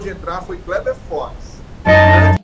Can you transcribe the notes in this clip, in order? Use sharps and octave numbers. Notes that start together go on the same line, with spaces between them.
F#2 D#4 D#5 A5